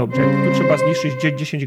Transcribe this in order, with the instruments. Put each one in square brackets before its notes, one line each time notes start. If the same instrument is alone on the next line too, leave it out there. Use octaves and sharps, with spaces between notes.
[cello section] C#3 G3 C4 C5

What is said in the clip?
obiektyw, tu trzeba zniszczyć 10